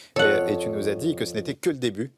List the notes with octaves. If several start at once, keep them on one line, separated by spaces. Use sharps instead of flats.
F2 A4 C#5 F#5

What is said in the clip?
Et, tu nous as dit que ce n'était que le début.